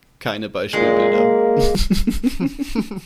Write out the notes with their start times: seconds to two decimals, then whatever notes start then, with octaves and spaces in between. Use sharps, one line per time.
0.73 A#2 G#3
1.12 A#3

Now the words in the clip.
keine Beispielbilder.